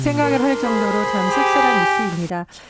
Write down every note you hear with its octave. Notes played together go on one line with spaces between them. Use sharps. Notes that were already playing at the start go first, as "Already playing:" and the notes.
D4 A#4 C6
G#4 C5 B5
G4 G#5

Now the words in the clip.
생각을 할 정도로 참 씁쓸한 뉴스입니다.